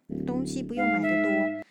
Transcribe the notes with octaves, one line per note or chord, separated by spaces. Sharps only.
D1
G#2 F5
E5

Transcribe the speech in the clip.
东西不用买得多，